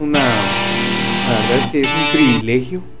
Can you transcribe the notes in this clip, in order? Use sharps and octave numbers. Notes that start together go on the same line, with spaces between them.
A#2 G3
D4 A4